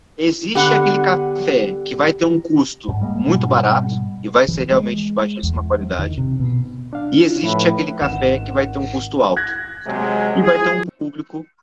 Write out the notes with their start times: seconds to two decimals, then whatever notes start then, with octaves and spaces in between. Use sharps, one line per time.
0.55 D3 B3 G4 F#5
2.89 G#2
3.01 G3 G#3 A#3
3.25 G#2 B2 G3
4.48 E3
4.71 G#3
5.43 E2
5.99 D#3
6.18 C3
6.39 B2
6.93 D4 F5
7.43 A2 F3 E4 B4
8.01 G#1 F#5 E7
9.36 F#6 G#6 A#6
9.87 C3 F#3 G#3
10.44 G#4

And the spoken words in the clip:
existe aquele café que vai ter um custo muito barato e vai ser realmente de baixíssima qualidade. E existe aquele café que vai ter um custo alto. Sim e vai ter um público